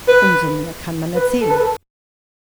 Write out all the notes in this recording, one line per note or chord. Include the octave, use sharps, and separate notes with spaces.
B4
B4
A4
B4
A4